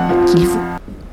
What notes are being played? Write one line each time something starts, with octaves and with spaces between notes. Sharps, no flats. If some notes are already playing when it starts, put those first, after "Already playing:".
Already playing: F2 F#5
F3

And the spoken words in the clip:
qu'ils vont